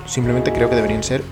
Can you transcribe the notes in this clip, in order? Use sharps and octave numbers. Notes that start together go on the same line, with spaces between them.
A#3 E4 F#4 G#4 A4 D#5